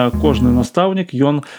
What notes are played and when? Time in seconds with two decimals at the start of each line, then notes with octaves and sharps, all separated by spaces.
0.13 D#2 G#3
0.24 A3
0.34 G#3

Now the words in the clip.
кожны настаўнік ён